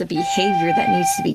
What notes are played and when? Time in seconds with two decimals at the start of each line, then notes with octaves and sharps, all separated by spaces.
0.16 G5